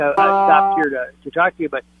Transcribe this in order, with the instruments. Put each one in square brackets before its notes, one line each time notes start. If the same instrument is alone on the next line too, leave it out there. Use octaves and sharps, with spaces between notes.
[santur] G3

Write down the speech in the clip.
I, I stopped here to, to talk to you, but